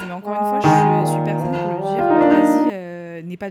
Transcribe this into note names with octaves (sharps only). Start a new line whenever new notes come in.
G#3
D#3 G#3
A#2
F3
G3
F4
D#4
A#3 D4
D#4